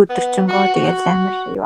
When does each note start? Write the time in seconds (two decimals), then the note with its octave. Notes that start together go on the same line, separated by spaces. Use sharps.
0.09 B3
0.48 F#4
0.75 F#4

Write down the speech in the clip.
өдөржингөө тэгэл амар юу